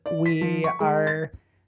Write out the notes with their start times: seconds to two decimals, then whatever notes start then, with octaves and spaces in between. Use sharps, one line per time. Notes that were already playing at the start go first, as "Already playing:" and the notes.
0.06 D5
0.26 B6
0.41 F3
0.64 C#6
0.80 G#3
1.07 A6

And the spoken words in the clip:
we are